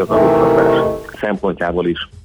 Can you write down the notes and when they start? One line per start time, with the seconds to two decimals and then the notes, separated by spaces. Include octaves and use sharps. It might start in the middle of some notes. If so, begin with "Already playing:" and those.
0.09 C3 D#3 E3 A3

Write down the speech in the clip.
az adóztatás szempontjából is,